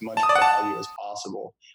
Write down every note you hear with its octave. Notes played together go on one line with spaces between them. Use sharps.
A5
D#6
D5
F#5
A5